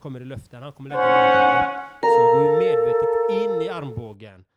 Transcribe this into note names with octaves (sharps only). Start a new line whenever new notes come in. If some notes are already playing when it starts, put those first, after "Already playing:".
C#4 C5 F#5
A4 A#4 F5 A#5